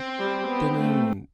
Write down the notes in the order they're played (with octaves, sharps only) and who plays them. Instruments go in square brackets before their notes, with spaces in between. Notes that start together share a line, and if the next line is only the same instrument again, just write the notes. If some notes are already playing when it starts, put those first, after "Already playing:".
Already playing: [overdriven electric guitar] C4
[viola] G3
B3
A3